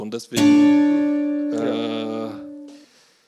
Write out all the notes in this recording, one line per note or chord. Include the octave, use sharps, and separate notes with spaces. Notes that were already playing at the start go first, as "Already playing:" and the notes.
D4 C#5 D5